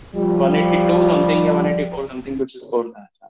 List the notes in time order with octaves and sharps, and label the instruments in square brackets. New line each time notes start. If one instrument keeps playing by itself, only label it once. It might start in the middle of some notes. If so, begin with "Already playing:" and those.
[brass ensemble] F3 G3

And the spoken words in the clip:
182 समथिंग या 184 समथिंग कुछ स्कोर था।